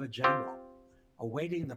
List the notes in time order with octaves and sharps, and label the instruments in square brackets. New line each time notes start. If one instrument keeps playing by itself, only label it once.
[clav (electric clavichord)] C4 F4 G4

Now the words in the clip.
a general, awaiting the